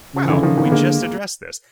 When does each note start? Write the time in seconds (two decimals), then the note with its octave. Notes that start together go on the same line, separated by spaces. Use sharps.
0.14 C#3
0.25 F3
0.29 D3 E3
0.43 D#3 F3
0.57 D#3 F3
0.65 B3
0.72 D3 G#3 A#3